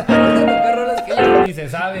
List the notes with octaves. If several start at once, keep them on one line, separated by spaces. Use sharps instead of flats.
A#3 C#4 D#4 E4 A#4 D#5
F5
B3 F4 G4 A4 C5 F#5